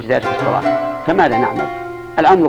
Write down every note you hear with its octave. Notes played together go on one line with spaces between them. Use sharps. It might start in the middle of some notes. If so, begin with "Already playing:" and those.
B3 C4 F4 G4 C5
C3 C#4 D4 G#4 B4
C4 D4 C5 E5 F#5
C5 G5
F4 F#4